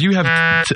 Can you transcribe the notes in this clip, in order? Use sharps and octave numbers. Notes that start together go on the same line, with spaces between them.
E3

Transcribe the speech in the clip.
you have t-